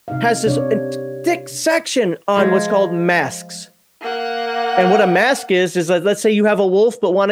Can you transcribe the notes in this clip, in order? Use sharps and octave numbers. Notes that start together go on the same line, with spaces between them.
C3 D#4 F5
C3 D4 C#5 D5
F3 G#3
A#3 F#5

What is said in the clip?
has this thick section on what's called masks. And what a mask is is that let's say you have a wolf but want